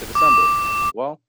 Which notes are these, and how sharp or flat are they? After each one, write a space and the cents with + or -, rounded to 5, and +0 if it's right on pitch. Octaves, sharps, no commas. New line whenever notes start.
D6 +0